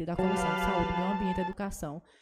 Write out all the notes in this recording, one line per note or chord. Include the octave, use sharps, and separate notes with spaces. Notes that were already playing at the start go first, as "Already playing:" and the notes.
F#3 G4 B4 F5 A5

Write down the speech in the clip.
e da Comissão de Saúde, Meio Ambiente e Educação